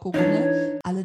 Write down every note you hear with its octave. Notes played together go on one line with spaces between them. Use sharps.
E3 D4 D#4 C#5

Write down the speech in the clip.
Corona alle